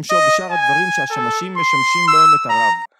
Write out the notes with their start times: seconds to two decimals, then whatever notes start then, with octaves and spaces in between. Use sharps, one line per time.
0.10 D#5
0.51 G#5
1.11 A4
1.57 C6
2.08 E6
2.50 A#5